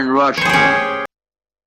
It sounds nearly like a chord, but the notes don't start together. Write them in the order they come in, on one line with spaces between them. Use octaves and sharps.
C#5 C5 G#4 G4 C#4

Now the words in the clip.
in Rosh Hashanah.